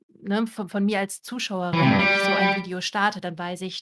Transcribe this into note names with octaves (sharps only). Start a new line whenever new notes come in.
E3
C3
G2
G3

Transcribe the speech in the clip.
ne, von, von mir als Zuschauerin, wenn ich so ein Video starte, dann weiß ich,